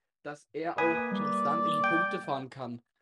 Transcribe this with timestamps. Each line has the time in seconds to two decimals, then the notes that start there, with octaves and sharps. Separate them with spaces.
0.78 A#3 B4 E5 G#5 D#6
1.12 G3 D5
1.84 G5